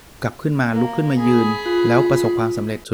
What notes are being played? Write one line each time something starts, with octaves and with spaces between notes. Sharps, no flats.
A#3
G#4 B5
F4